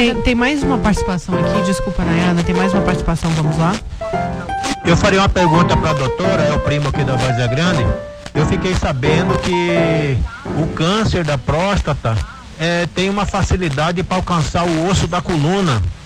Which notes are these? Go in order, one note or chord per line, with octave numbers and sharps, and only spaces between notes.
A#4
A#4
F2 C3 F3 A4
A#4
F2 C3 F3 A3 C5
D5
C5
F1 E2 E3 A3
A4
A#4
C5
E1 D2 D3 F3 A3 D5
D2 C3 E3
E5
F2 C3 G3 F5
G5
G1 F2 D3
A5
A#5
A#1 A#2 G3 C6
A#5
C5
A#4
A#1 A2 F3 E5
D5
C5
D5
F1 E2 D3 G3 G5
G5
F5
E5
A#1 A2 G3 D5
C5
D5
G1 G2 E3
E1 E2 C3 G3 A#4
C5
A#5
D5
D2 C3 E3 A3 E5
A1 G2 F3 A3